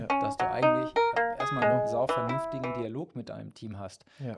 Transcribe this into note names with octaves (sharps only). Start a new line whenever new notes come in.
C#4
F#3
D#4
A#4
A#3
G#4
G#3
E3
E4
E3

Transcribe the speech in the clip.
Ja. Dass du eigentlich erstmal Genau. einen sau vernünftigen Dialog mit deinem Team hast Ja.